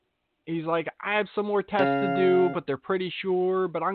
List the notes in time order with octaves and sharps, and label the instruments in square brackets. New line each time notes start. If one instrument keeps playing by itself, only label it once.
[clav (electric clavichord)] C#3 [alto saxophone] F5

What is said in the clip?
he's like, I have some more tests to do, but they're pretty sure, but I'm